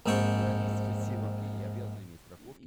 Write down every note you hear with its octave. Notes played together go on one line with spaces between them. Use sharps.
A#1 G#2 C4 G5 C#6